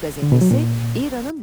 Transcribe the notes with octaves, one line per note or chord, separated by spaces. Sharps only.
D3
B2
F#3
A#2